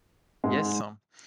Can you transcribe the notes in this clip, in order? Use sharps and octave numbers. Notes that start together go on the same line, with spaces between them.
G#2 G#3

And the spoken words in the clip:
Yes.